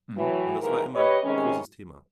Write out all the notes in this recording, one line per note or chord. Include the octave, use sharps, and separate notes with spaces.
A2 E3 F#3
D#2 G#2 E3 A#4
G4 B4 C#5 D#5
C3 D#3 G#3 C#4